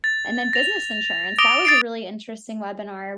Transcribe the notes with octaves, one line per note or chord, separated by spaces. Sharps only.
A6
A#6 F7
D6 D#6 A#6 D7 F7 G7
A6 C7 D7